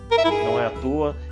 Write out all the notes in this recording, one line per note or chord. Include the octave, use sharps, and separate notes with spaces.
A#4
E5
E4
G#4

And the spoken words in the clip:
Não é à toa